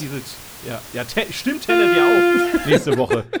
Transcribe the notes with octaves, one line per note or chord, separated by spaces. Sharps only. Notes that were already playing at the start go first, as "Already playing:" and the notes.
F4